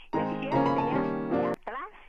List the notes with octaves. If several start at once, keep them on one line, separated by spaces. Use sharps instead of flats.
D#3 G#3 C4 D#4 A#5
C#3 F3 A#3 C#4 A#5
B5
A5
D#3 G3 A#3 C#4
C3 F3 A#3 D4